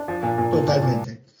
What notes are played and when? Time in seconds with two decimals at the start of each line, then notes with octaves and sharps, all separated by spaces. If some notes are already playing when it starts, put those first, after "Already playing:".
Already playing: D4
0.08 F3
0.23 A#2
0.38 A#2
0.52 A#2
0.68 A#2
0.83 A#2